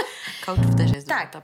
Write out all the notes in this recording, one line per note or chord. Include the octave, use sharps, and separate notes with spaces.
A#2 F3 C4